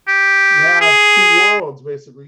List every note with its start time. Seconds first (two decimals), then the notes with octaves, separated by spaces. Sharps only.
0.08 G4
0.81 G#4